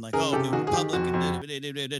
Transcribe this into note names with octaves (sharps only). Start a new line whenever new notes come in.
C#3 G#4 A#4
C3 G4 A4
D#3 F#4 G#4
G#4
D#3 G4
F2 F#4
F2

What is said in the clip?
like oh new republic and da- da-